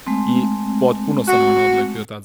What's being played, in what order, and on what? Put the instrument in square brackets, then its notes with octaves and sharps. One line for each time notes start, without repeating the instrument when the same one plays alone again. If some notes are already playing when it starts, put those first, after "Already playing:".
[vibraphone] G#3 A3 C4
[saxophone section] F#4